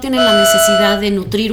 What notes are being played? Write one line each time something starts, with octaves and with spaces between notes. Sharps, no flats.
E5 F#6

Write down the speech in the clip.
tienen la necesidad de nutrir